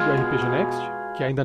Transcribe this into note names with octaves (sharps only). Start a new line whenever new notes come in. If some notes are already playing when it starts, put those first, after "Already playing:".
Already playing: G#3 B3 F4 G#4
B2
B2